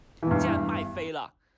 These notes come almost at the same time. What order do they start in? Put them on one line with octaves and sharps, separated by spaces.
E3 E2 G2